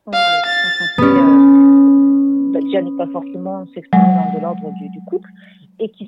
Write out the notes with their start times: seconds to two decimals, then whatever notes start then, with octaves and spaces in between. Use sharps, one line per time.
0.13 F5
0.46 A6
0.98 B3 C#4
3.93 F#3 G#3